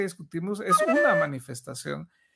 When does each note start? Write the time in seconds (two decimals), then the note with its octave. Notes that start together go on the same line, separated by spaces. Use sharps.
0.70 D#6
0.79 D#5
0.87 E5
0.95 D5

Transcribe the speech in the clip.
discutimos es una manifestación